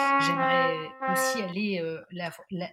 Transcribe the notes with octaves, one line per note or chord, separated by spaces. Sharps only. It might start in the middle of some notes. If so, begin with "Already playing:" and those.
Already playing: C#4
C4
C4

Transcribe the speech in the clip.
j'aimerais aussi aller euh, la,